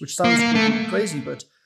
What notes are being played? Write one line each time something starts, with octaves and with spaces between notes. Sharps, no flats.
A#3
A#3
A3